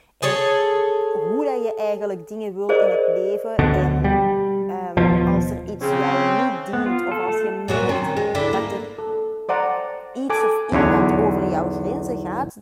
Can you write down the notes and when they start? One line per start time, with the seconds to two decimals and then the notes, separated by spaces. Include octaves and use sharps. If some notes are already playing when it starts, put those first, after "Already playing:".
0.22 G#4 A4 C#5
2.69 G#4 A#4 C5 D5 D#5
3.59 D2 B2 D3
4.04 G3
4.97 D#1 B2 F3
5.82 C#3 C4 C#4 G#4
6.73 B3
6.86 F4
7.11 A4
7.28 A3
7.68 A#2 F#3 F#4
7.89 D#3 C4 C#4
8.17 G#3
8.35 D3 E4
8.53 A#3
8.98 A4
9.49 C5 D5 F#5 A#5 D6
10.30 A4 G#5 D6
10.72 B1 E2 D3 C#5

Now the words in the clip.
en hoe dat je eigenlijk dingen wil in het leven. En um, als er iets jou niet dient of als je merkt dat er iets of iemand over jouw grenzen gaat,